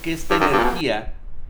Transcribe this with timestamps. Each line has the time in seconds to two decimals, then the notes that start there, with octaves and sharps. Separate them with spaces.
0.30 G2
0.40 F#2
0.52 G2
0.59 A#2
0.63 B2